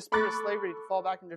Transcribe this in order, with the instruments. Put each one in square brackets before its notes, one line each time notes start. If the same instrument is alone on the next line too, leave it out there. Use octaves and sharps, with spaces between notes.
[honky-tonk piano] A4 B5 C#6 D6 F#6 A6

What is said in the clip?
spirit of slavery to fall back into